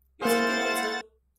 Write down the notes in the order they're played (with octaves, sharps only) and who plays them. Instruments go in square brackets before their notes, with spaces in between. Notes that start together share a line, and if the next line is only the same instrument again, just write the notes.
[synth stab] A#3 G#4 [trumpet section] E4 C5 F5 [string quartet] F#5 A6